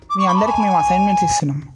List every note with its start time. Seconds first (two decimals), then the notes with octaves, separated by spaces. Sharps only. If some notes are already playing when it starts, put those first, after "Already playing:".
0.10 D6
0.18 C#6
0.27 B5
0.36 A5
0.46 G#5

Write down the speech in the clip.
మీ అందరికి మేము అసైన్మెంట్స్ ఇస్తున్నాం.